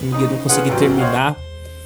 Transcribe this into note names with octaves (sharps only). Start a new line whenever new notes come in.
C#3 D#4 D#6
C#4 F4 G#4 B4 F#5
A1 E2 C3 F#3 F4 G5
C5 C#5 D#5 F5 F#5